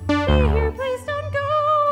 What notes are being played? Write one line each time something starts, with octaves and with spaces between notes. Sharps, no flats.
D4
D2